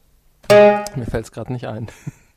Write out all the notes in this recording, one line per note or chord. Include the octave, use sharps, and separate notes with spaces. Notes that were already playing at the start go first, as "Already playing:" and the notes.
G#3